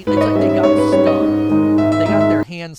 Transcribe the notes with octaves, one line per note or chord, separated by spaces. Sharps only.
G#2 B4
C#5
D#5
G3 C#4 E5
E5
G#2 C#5
B4
G3 C#4 C#5
D#5
G#2
D#3 G#3 D#4
G#2 E5
E5
D#3 G#3 D#4 E5
E5